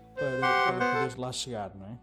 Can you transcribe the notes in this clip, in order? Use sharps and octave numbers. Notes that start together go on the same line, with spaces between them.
C5
G4 F#5 C6
F#3
B3 C5 F#5
A4